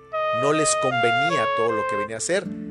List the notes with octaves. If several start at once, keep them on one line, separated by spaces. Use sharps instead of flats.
D#5
D#5
F5
C#5
C5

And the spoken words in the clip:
no les convenía todo lo que venía a hacer